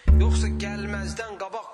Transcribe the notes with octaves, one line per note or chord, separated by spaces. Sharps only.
D2